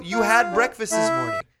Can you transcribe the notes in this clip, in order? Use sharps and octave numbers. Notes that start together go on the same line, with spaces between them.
A#3 F4 F5
D4 G4
A3 E4 E5